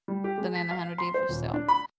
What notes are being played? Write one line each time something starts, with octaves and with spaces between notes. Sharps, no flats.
G3
G4
G#3
B6
F5
C6
C5
D#1
D4
B5